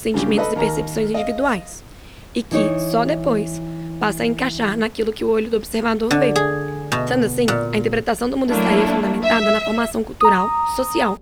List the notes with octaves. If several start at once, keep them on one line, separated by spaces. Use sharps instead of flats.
G2 C#3 G3 G#3 G4
A4 B4 D#5 B5
D#2 A#4 A#5
D#5 F5
E3 D#4 C#5
D3
G#4
B2
A#2
F#3 A3 A#3 D4 E4
E5
A#5 D#6